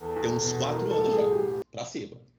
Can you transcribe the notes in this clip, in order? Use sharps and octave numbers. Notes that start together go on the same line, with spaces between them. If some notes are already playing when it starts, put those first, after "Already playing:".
Already playing: E2 B3 A4
E2
B2
E3 A#4
A4
A1
G#4
A1
G4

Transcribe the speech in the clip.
Tem uns quatro anos já, pra cima.